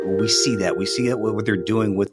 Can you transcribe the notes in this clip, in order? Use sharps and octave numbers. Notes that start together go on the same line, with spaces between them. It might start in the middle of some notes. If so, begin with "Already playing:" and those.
Already playing: G4 A#4
F4